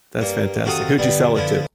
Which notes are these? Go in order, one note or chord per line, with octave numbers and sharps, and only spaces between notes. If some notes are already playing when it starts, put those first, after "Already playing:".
G2 A#3
C3 D#3 F#4 A4 F5 D#6
D2 G2 G3 B3 D4
D3 F3 B3 E4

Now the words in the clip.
That's fantastic. Who'd you sell it to?